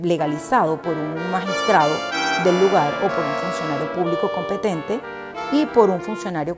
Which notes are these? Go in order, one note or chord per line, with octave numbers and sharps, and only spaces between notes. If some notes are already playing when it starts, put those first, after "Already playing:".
A#2 A3 C#4 E4
F4
G2 E3 G3 A#3 E4 G4
G4 A#4
A2 F3 C#4 A#4 D5
D5 F5
G2 E3 A#3 C#4 E4 E5 G5
D5 F5
A#2 F3 A#3 C#4 E4
C#5 E5
G2 E3 A#3 C#4 E4
G2 D3 G3 A#4 D5
G2 D3 G3 A#3 D4 A4 C#5
G4 A#4
G2 E3 A#3 E4 F4 A4
E4 G4
E3 A#3 F4